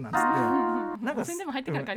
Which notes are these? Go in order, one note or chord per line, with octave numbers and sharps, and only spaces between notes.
D#4 F4 F#4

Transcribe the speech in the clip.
なんつって、なんか温泉でも入ってから帰うん。